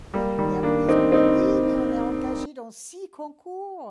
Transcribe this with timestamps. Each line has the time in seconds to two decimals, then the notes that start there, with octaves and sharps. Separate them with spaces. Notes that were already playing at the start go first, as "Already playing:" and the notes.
0.14 G3 A#3
0.38 D#3 G3
0.63 A#3 D4
0.88 C4 D#4
1.12 C4 D#4